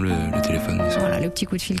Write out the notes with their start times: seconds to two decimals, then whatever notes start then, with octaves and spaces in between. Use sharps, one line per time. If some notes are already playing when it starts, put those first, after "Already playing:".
0.10 A2 G5
0.33 A2 D#5
0.56 A2
0.79 F3 D#5
0.95 D5
1.02 F3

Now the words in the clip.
le, le téléphone, bien sûr. Voilà, le petit coup de fil